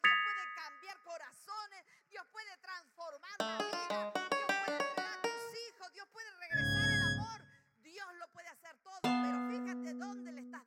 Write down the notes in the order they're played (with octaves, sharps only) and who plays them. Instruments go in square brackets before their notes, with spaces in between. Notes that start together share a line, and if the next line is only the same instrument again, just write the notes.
[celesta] D#6 G#6 A6 B6 C#7 F7
[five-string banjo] A3
G#4
F4
G#3
F#4
C#5
G4
D4
C#5
F#4
A#4
[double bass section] B1 G#2 C#3 [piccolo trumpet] G#6
[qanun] B3 F5 A5